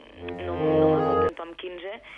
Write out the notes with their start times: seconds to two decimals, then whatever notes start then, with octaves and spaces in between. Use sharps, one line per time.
0.15 F2
0.36 F2
0.56 D#3
0.77 F2
0.97 G#4